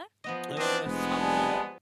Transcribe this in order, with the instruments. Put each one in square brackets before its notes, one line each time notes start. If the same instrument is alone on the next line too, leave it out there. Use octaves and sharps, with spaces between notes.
[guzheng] F3 B3 D#5
[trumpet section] C4 D4 [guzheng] D#5
[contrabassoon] F1 [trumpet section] G#3 B3
[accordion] G3 G#5 A5